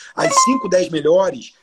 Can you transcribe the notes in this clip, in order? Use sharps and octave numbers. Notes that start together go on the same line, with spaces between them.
E5
C#5
C6